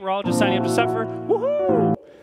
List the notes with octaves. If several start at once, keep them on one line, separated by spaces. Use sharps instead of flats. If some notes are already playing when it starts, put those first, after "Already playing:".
A#2 F3 C4 D4
E4 F#4
E4 F#4
E4 F#4
F#4
A2 E3 F4 G4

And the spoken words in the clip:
We're all just signing up to suffer. Woohoo!